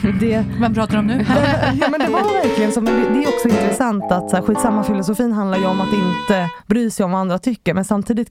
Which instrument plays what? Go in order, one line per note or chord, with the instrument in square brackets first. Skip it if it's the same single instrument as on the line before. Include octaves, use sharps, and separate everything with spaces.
[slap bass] C2 F2 A2
F#1 D2 G3 C#4
C2 A2 E3
[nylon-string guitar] A3
G#4 C5
C4 C#4 A4 A#4
B3 C#4 D4 F#4
F4 A#4 B4
F#3 G#3 A3 C#4 F4
[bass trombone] G#2 [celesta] E5 G5 G#5
[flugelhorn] C4 [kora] D4 [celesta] C#6
[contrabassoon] D2 [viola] B4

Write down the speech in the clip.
det... Vem pratar du om nu? ja men det var verkligen så, men det, det är också intressant att så här, skitsamma filosofin handlar ju om att inte bry sig om vad andra tycker men samtidigt